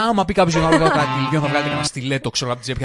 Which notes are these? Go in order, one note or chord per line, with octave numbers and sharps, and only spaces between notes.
A#4 C#5 B5
C3 A5 C6
D3
F2